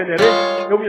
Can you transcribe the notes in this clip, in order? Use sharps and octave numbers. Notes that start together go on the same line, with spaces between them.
G3 G#3 F4 C#5